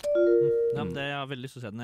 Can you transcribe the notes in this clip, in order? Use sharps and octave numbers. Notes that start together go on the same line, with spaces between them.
D5
F4
A#4